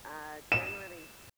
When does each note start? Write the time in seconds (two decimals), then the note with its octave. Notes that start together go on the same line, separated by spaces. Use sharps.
0.52 E7